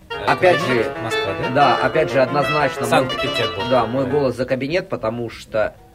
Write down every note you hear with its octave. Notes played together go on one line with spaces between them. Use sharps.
C#3 A#4
E3 G4
C#3 E5
D5
F3 C#5
A#4
C#3
E3
C#3 A4
E3
A2 A#4
F3 D5
A2
F3
A#2
F3
A2 E5
E3
C#3
F3
A#2 D5
E5
F3 D5
E5
A2 D5
E3 A#4
C#3
E3
C#3